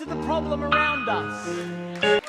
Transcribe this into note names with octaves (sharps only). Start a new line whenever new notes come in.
D#2
D#6 F#6
G#2
F3
G#3 C#5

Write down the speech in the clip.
of the problem around us.